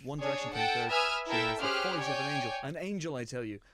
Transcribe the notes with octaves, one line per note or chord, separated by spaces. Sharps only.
D4 G#4 C#5
A4 F#5 G5 A5
B4 E5 G#5 D#6 F6
E4 A4 A#4 E5 G5
C#4 G4 G#4 C5 F6 F#6
C#5 D5 G5 G#5